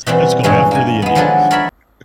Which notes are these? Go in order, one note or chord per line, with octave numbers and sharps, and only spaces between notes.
B2 E3 G3 C4
G2 A#2 E3 G#3 C#4
A#3 G#5
G#3 B3
D#3 F3 F#3 G#3 D4 A4
A#4 C#5 D5 E5 B5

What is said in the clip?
Let's go after the Indians.